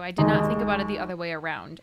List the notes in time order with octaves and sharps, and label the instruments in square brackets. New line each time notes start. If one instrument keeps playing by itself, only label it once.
[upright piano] D#2 D#3 G#3 D#5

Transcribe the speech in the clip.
I did not think about it the other way around.